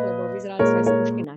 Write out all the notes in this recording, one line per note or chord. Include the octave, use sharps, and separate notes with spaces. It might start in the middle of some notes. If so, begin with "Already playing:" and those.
Already playing: A#2 B4 D#5
A#2 G#3 A#4 C#5
A#4 C#5